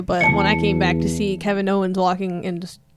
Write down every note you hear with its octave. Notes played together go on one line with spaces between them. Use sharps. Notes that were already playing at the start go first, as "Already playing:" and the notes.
E2 A5 C#7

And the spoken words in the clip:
But when I came back to see Kevin Owens walking and just